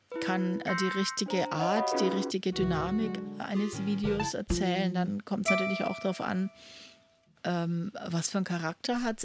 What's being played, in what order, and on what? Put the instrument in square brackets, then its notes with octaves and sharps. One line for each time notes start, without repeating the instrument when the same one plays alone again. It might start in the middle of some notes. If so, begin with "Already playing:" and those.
[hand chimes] E4 B4
C6 E6 G6 A#6 C7 C#7
D4 C5 A#5
C#5 D#5 F#5
F#4 G4 F5 B5 D#6
C#4 D#4 F4 F#4 G#4 B4
[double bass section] C#2 G#2 E3 [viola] F#4
[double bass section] D3 F#3 G#3
[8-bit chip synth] F4 G4 G#4
A2 D#3 C#4
[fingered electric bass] F#1 D3 F3 [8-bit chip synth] G4 A#4 B4
[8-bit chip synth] C#3 E4 [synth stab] A5
[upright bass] F3
[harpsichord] E5 D6